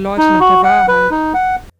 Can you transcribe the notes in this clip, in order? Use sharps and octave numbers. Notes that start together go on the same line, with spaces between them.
D#4
F#4
F#5
B4
D#4
F#5